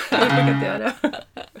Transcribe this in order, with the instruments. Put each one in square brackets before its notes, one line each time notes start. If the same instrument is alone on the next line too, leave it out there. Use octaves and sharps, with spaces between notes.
[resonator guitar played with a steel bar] A2
C3
C#3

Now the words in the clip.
Jag brukar inte göra det.